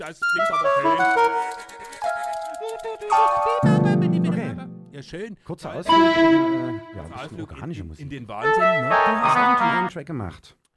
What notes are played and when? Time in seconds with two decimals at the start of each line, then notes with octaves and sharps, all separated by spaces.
0.22 F6
0.39 E5
0.53 D6
0.64 C#5
0.84 E4
0.99 F#5
1.16 A#4
2.02 E5 F5 G#5
3.10 D5 F5 G5 A5 C#6 D#6
3.63 B2 D3 F3 G3 A3 B3
5.89 E4 B5
8.43 A4
8.60 E5
8.91 A4 A#4 C#5 D#5 G5 G#5
9.22 C3 D#3 D#6
9.35 B3
9.60 A#3